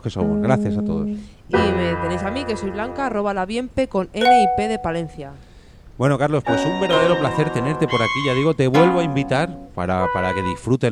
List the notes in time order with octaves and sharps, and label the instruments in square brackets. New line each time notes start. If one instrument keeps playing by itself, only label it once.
[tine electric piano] G#3
[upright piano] F2 G4 B4
[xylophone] B4 F#5
[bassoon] B2 [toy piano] C#4 C#5 G#5 [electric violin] A#5
[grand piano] E3 C5 G7 [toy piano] A#4
[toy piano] B5
[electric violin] C6 C#6
[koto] F#3 B3 C#4 F4
[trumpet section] B4